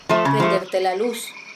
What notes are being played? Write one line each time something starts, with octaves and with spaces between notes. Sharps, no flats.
F3 A3
C#3
F3 A3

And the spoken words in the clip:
prenderte la luz,